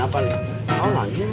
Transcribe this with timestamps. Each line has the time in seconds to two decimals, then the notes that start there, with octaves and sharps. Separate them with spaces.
0.17 D#5
0.68 D#3 E3 A3 F#4 A#5
0.83 C3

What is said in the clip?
Apa nih? Oh, anjing